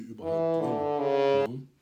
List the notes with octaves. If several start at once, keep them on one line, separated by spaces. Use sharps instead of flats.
E3
D3
C#3